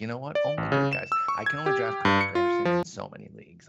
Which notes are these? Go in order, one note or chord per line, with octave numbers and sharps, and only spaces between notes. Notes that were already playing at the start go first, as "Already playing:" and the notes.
D5
A1
C#3
E7
E6
C#6
G#6
G4
G2
C#7
F4
F3